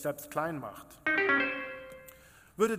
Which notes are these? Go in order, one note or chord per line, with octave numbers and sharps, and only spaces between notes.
D#4
G4
C#4
C5